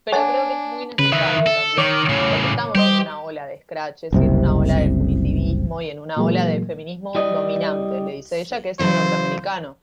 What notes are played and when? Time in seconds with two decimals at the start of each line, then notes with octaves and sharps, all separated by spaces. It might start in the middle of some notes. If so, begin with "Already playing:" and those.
0.12 D4 C#5 F#5 G#5 A5
0.99 C#3 B4
1.12 D#3 B4 E5
1.46 A4
1.78 D#3 C#5 D6
2.09 A2 C#3
2.75 G3 G4 C5 D#5
4.13 F#1 C2 C3
6.17 A#2 E3 F#3 G#3 A#3
7.15 G3 E4 D5 D#5
8.79 C#3 E3 F#3 C5